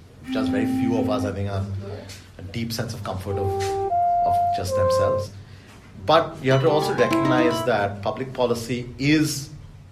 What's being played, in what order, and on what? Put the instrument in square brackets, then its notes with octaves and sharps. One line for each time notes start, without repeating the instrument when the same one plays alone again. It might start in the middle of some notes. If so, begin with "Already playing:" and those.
[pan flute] C4
[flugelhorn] G4
F5
C5
[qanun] B5
G3
G#5
C5
E4
D#4
E4
B5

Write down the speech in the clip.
Just very few of us, I think, have a deep sense of comfort of of just themselves. But you have to also recognize that public policy is